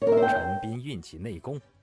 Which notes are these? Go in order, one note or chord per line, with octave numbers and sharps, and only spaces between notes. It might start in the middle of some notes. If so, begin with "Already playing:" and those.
C#5
A#4
E5
C5
G5